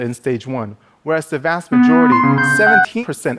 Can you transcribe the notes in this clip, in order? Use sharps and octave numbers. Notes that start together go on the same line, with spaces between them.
B3
C6
C#3
G6
F#5